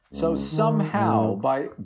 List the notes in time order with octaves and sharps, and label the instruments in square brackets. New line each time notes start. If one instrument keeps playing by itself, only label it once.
[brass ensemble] C#2
D#3
A2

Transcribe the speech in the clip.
So somehow, by